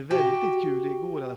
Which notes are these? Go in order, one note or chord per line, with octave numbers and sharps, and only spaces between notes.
F#4 G4 G5